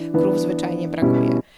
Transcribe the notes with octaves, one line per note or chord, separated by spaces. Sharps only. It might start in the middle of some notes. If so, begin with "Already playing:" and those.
Already playing: E3 D4
E3 B3 D4
B2 G3 C#4 E4